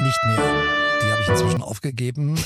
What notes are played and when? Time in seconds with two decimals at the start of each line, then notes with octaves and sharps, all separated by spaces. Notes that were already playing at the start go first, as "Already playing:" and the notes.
Already playing: E5
0.37 D2 D3 A3 D4 F#4 D5
1.27 F#2 E3 B3 F#4 B4